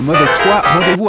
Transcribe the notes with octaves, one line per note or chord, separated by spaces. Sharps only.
C#4 F#4 G4 B4 D5 D#5
G#2 B2 E3 B3 A4 C5
G#2 G3 A#3 E4 G#4 A#4
G2 G4 A4 D#5 F5
D3 E3 F3 C4 C#4 E4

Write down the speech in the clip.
mauvaise foi, rendez-vous